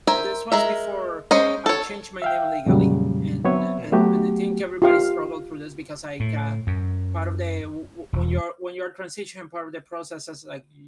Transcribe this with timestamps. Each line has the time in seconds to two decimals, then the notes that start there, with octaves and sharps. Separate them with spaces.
0.07 A#4 C5 E5 G#5
0.52 G#3 A#4 E5
1.31 G#3 C#4 C5 D#5
1.66 A4 C#5
2.22 E5 F5 G5
2.66 F2 A#2 C#3 F#3 G3
3.44 F#3 B3 C4 B4 C#5 E5
3.92 F#3 A3 B3 F#4 G4
4.82 F4 G4 F5
6.20 A2
6.67 F#2
8.13 E1